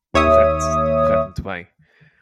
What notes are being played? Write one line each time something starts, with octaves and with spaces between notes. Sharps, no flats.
D#2 C#5 E5 D#6